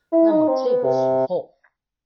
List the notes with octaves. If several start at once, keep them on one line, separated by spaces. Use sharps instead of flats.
E4
D#4
C4
B3
C3